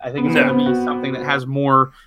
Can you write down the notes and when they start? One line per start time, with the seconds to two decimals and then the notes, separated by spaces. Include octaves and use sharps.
0.17 B3
0.29 B3
0.34 C4
0.49 B3
0.66 F#4